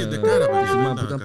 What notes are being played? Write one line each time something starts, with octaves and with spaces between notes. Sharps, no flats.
A4
B4
C#5
G4